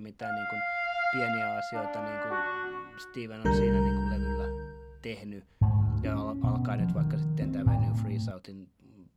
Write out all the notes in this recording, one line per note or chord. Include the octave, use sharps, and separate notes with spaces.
F5
D4
F#4
C2 D3 G3 A#4 A#5 G6
G#2
D2
C#4
B2
F3
D#3
C4
A2